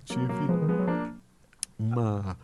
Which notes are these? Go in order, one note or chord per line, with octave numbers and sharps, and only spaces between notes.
F#3 A#3
F#3 A#3
F3 G#3 B3
D#3
F3 G#3 B3
F#3
F3 A#3 D4